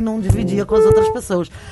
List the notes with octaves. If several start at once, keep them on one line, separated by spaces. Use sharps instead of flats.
C2 C3 F3
A4